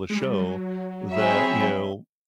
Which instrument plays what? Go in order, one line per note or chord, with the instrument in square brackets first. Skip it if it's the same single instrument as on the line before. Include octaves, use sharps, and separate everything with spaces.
[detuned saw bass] G#3
G3
G3
F#3
[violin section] C4 E4 G#4 C#5 E5